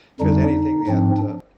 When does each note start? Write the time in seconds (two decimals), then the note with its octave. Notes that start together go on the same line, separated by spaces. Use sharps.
0.20 F2 D3 G3 D4 D#4
0.87 G#2 F3 C4 D4